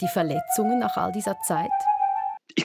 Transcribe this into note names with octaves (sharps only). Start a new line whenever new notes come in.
F5
E5
F5
F#5
F#5
A5
A5
G#5
G5
G#5
G5
A5